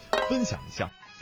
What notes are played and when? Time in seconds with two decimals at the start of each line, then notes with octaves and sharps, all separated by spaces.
0.13 D#5
0.18 C5
0.22 B5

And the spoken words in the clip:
分享一下。